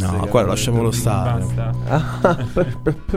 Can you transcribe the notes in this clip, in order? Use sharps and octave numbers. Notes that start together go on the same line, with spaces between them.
B1 B2